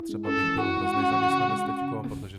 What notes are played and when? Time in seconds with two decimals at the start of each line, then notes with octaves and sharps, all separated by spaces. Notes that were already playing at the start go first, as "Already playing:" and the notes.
Already playing: E4
0.09 G#3
0.26 C#4 A4
0.43 E3
0.60 E4 F#4
0.78 G#3
0.94 C#4
1.11 E3
1.30 C#3
1.46 G#3
1.64 C#4
1.81 C#3
1.99 C#3